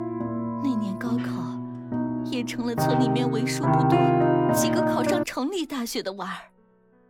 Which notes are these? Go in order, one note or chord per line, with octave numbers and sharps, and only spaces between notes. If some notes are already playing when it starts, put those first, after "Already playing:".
Already playing: A#2 E4 F4
A#2
B2
B2 D#4
C3 D#3 D#4
C3 D#3 E4
F4
D#4
A#2 D#4
D#4
D4